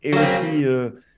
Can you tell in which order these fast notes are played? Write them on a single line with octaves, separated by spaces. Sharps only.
F#3 A#3 C4 C#3